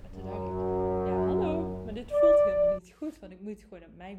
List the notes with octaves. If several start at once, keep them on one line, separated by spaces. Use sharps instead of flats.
F#2
D5